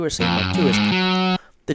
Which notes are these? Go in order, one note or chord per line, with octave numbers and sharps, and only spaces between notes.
F2
F#2
F#2
G#2
F#3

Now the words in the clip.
were saying, Mike, too, is the